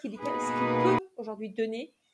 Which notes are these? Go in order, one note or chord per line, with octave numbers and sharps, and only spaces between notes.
B2 A#3 D#4 G#4 B4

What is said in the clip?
qu'il ce qu'il peut aujourd'hui donner